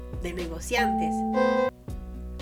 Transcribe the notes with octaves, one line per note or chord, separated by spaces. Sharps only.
A3 G5
B3 C5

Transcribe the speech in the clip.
de negociantes,